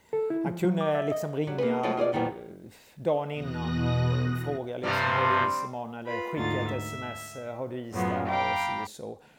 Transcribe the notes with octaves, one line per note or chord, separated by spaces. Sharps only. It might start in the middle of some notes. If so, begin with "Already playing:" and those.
A4
E4
F3
F#3
D6
E5
D#5
F#3 G3
A#3 D#4 G#4 B4
F3 F#3 G#3 A3 F4
F4 G#4 C#5 D5
F2 A#2 D#3 E3 G3 B3
E2 B2 D#6 F#6 A#6
G2 C3 F3 G3 C4
F4 B4 B5
D2 G#2 D#4 F4 A6
E5
F#2 A2 C#3 F3 F#3 B3
F5 G5 A#5 B5 D6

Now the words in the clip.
han kunde liksom ringa dagen innan och fråga liksom har du is imorgon eller skicka ett sms har du is där och si och så